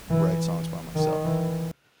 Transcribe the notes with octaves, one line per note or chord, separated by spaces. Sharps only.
E3
D#3
E3